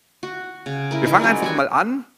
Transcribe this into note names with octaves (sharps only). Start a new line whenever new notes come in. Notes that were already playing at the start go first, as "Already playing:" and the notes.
F#4
C#3
E4 A#4
D#4 A#4 B4
F#3 G#3 C#4 D5
F#4 G4 G#5